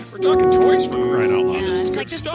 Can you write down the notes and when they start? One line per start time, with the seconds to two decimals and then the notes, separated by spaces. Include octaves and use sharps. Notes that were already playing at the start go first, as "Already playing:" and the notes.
0.19 F#1 E2 B2 F#3 C#4 F#4
0.89 C#4 F#4
1.58 A1 A2 F#3 C#4 F#4